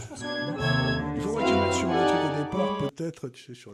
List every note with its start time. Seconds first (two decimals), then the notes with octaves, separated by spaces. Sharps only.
0.19 B2 D4 G#6
0.58 D#2 C3 A4 C#5 E6 G#6
0.94 D3
1.39 F#2 C4 E4 F#4 B4 F5
1.88 D#4 G4 A4 D5 F#5 G#5
2.51 G3 G#3 C#5 B5 D6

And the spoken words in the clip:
Je pense que le DAF. euh, Il faudrait que tu mettes sur le truc au départ, peut-être, tu sais, sur